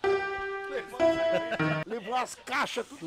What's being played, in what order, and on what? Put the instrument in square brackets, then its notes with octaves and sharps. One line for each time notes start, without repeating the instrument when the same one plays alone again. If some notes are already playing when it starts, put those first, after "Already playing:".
[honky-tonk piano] G4
E4
D#3